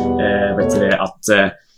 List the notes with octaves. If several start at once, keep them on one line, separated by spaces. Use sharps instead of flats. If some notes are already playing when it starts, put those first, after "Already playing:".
Already playing: E2 B2 G3 B3 F#5
B2 A3 C#5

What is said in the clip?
Eh, vet du det, att eh,